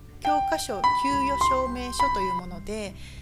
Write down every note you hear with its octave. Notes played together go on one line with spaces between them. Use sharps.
G5
B5
C6
B5